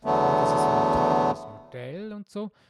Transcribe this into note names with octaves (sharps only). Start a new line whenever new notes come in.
E2 D3 F#3 A3 B3